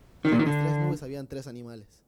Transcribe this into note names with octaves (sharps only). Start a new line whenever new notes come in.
D#3
A#2
D#3
D3